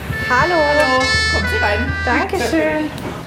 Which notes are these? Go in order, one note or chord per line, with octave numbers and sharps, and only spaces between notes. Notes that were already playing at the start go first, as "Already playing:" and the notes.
A4
A4
B4
G4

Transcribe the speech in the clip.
Hallo. Hallo, kommen Sie rein. Dankeschön.